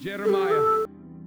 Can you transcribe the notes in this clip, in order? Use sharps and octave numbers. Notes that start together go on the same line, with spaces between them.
A4
G4
A4